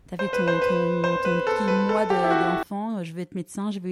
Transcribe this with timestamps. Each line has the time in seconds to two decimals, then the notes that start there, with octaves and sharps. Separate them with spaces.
0.19 C5
0.33 B4
0.48 C5
0.62 B4
1.04 C5
1.25 B4
1.47 A4
1.68 B4
1.89 A4
2.10 G4
2.24 E4
2.31 F#4